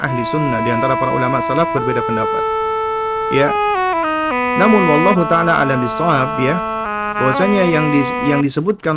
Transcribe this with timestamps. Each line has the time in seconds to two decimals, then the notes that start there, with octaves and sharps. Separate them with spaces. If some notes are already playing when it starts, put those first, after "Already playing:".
0.08 E4
1.78 A4
3.48 G#4
3.75 F#4
3.94 E4
4.04 D#4
4.31 B3
5.16 A3
6.85 G#3
7.14 G#3
7.34 C#4
7.42 B3
7.71 B3